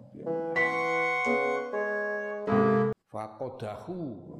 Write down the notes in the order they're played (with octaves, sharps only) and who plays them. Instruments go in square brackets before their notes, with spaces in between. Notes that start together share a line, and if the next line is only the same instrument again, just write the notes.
[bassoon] E3
[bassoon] E3 [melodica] F#5 C6 C#6 [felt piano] B6
[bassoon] C#3 [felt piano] B3
[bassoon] G#3 [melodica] C#5
[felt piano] C3 G#3 [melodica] A#3 E4 [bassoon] A4